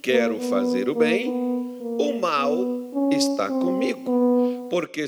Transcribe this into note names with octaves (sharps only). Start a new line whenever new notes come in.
A#3
B3
A#3
B3
A#3
B3
C#4
C4
B3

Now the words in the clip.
quero fazer o bem, o mal está comigo. Porque,